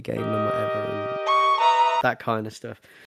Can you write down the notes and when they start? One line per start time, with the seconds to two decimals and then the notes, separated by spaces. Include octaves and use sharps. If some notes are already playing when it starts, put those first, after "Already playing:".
0.17 G4 A#4 D#5
1.26 C#6
1.60 B4 D#5 E5 A#5